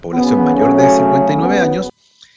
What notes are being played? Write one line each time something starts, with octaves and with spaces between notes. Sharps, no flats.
F#2 C#3 F#3 B3
A3 C#4
B3